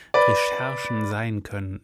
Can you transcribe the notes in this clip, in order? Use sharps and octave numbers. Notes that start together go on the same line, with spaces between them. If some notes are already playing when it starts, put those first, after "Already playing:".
B4 D5